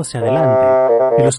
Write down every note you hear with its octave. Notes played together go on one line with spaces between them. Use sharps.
A#2
C3
A#2
C3
A#2